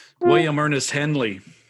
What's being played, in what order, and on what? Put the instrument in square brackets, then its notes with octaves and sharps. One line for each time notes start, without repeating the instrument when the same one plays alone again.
[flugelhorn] F4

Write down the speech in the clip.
William Ernest Henley.